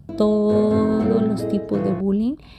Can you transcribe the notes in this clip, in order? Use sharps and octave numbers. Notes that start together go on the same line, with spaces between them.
E4
D#2 G#2 B2 A#4 D5 D#5
F2 C3 D#3 C4
A#2 G3 C4 A4 E5 F#5
E4 G#4 D#5
A2 C#3 E3 F3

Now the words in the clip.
todos los tipos de bullying